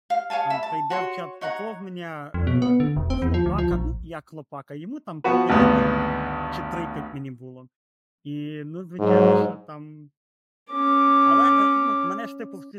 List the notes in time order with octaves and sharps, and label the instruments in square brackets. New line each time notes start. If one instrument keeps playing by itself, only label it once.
[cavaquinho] F5
C#5 F5 G#5 A5
E5 B5
A5
F#4 C#5 C6
D#4 C#5 F#5 A#5
[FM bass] F2
B2
B3
D3
E1
C4
E2
F3
D2
F3
A#1
[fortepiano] F3 B3 F#4 B4
G#1 D2 G2 B3
[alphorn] G#2 [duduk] F#3
[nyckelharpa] C#4 D6